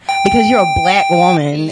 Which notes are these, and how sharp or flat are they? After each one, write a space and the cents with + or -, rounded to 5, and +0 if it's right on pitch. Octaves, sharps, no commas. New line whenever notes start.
G5 +5